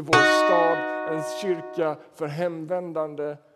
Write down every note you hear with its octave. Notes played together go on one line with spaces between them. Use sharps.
D#4 F#4